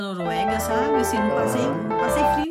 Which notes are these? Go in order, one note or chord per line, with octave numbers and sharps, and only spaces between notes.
E5
A3 G5
G5
E2 E5
D5
A3 A4
A4
E2 G4
A4
A3 C5
A2
E3
E3
A4
C5
C2 D5
A5
G5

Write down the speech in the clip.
Noruega, sabe? Assim, não passei, não passei frio